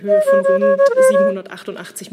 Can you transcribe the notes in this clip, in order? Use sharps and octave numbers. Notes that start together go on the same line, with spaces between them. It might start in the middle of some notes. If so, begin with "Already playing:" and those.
D#5
C#5
C#5
C#5
C#5
A#4
C5
C#5